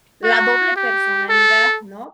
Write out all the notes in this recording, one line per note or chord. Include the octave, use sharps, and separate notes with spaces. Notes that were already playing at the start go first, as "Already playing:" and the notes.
F#4
G4
A4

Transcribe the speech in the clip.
la doble personalidad, ¿no?